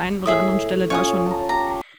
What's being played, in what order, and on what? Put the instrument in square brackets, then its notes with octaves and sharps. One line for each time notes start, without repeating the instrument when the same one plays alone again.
[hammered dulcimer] A2 [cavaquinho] G#4 E5 D#6
[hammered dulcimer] C#4 F4 [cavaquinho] C#5 G#5 D#6
[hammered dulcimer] A5 A#5
[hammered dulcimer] G4 [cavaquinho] A#5